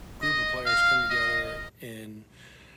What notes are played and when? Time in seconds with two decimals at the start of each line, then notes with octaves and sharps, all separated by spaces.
0.22 D#5
0.66 F5
1.10 D#5